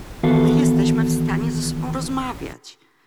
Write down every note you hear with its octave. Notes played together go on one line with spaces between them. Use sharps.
D#3 E3 B3 F#4 A4 F5